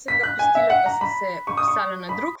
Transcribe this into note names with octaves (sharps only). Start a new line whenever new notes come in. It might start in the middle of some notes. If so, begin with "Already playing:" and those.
B6
F#6
G#5
E5
F#5
A#5
B5
C#6
D#6
C#6
B5